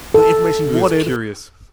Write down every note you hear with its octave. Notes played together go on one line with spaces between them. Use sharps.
A4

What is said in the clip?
the information he, He was wanted, curious.